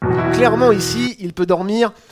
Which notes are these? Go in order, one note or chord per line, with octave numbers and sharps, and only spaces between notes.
E2 B2 F#3
F#4
E4
F#4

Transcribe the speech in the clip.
Clairement ici, il peut dormir